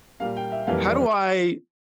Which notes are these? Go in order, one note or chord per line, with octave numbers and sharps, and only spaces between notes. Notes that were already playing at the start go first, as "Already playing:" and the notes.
A#2 G3 A#3 F5
G5
E5
F2 E3 G3 A#3 F5
D5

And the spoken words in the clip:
how do I